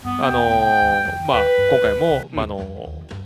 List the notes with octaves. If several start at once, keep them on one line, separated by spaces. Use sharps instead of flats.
B3
G5
B4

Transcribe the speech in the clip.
あのまあ、今回も、まあ、あの